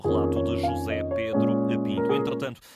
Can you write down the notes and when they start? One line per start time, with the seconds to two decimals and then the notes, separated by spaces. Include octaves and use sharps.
0.04 F2 D#3 A#3 C#4 G#4
0.36 C#5
0.63 F5
0.68 G#5
0.90 D#5
1.11 C#5
1.33 A#2 G#3 C#4
1.97 A#4
2.09 G#4
2.18 A#4